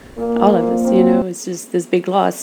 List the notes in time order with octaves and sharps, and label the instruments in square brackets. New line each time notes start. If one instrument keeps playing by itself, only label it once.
[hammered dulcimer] A#2 [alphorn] A#3
[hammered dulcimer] F3
A#2
[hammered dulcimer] A#3 [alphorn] C4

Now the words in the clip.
all of us, you know, it's just this big loss.